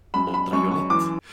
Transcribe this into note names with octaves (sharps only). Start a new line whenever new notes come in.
F#2 B5
B5
F#2 C#6
C#6
E3 D6